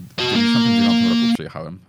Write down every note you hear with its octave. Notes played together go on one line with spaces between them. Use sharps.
F#4 D#5
A#3